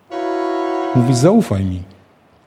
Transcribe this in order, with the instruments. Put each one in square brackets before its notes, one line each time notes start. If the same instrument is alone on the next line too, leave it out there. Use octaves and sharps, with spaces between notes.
[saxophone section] D#4 B4 C#5 [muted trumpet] E4 [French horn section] F#4 [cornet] F5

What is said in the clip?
Mówi: Zaufaj mi.